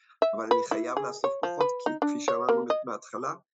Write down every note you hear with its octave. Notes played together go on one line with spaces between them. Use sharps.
E5
B4
E4
G#4
C#5
F3
B4
D#4
D4
C#5
A#3
D#5